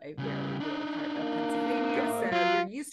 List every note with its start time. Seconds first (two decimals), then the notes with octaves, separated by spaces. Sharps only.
0.19 C#3 G3
0.60 D4 D#4
1.15 A#3
2.32 F#3 F4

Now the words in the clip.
a very rural part of Pennsylvania, God. so you're used